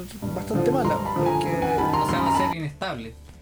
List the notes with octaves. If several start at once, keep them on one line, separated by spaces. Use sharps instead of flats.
G2
D3 F3
G2 A#5 C6
A5 B5
D3 F3
G#5 A#5
F#2
F#5 G#5
D#3 G3 A5 B5
A#5 C6
F#2 C6
B5
A#5
A5 B5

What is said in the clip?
bastante mala, porque O sea, va a ser inestable.